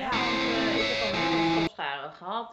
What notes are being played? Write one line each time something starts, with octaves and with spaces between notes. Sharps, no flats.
A2 C4
C#5 E5
E3 F3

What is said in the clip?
Ja. Want eh, ik heb al meerdere stofscharen gehad.